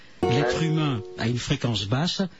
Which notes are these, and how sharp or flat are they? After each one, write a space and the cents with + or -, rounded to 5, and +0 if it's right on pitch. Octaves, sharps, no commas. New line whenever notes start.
F#4 -25 A#4 -30 C#5 +0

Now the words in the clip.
L'être humain a une fréquence basse,